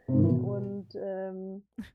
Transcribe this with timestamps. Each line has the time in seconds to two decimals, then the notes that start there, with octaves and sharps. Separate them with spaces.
0.08 C3
0.13 G#2
0.19 D#3
0.24 E3
0.29 B2